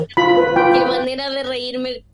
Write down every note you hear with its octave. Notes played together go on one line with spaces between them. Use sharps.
F4 B5
B4
F4 G5
B4